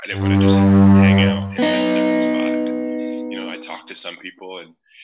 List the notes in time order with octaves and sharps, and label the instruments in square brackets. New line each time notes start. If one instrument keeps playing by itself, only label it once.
[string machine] G2
[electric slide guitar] B3 D#4